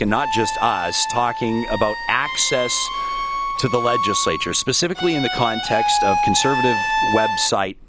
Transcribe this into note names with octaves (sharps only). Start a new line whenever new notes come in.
A5
A#5
C6
C#6
C#6
F#5
G#5
A5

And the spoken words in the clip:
and not just us, talking about access to the legislature, specifically in the context of conservative website